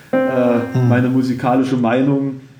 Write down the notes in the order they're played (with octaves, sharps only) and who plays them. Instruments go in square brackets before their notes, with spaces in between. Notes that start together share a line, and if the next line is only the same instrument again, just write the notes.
[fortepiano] C4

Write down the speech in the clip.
Äh, hm. Meine musikalische Meinung